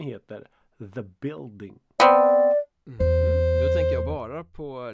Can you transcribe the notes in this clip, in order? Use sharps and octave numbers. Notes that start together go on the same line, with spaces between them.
B3 C4 D5
E2 C5